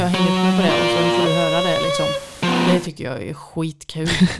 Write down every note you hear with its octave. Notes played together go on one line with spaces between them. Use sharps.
F#3
F4 D5
C#5
F3 B3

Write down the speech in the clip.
jag hänga upp mig på det och sen får du höra det liksom. Och det tycker jag är skitkul.